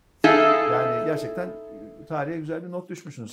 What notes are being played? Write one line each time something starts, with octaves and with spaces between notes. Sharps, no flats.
D#4 E4 G#4 A4 E5 F5